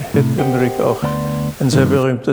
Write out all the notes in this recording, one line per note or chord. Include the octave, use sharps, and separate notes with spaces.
A2 C3
G4 A#4 C5 D#5 F#5 G5
D2 B3 D5 A#5 C6
G2 C3 D#3